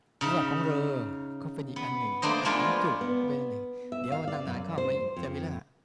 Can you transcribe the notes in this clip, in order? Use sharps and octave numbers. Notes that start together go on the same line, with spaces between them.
C#3 D#4 E5
B3
A3 A#3 D4 C5 D#5
F3 G#3 A#3 B3 D4 F4
B3
E5
F5
D5
F#2
C5
F2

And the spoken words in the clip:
ลักษณะของเรอก็เป็นอีกอันหนึ่งลักษณะของจุกก็เป็นอันหนึ่งเดี๋ยวนั่งนานเข้ามันจะมีลักษณะ